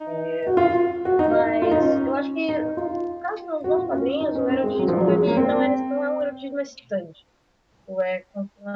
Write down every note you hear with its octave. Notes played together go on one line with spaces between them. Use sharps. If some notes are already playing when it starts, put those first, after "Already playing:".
Already playing: D#4
F#4
F4
F#4
D#4
D#4
F4
D#4
C#4
D#4
F4
F#4
F4
C#4
D#4
C#4
C4
G#3
F#3
F3
F#3
G#3
A#3
C4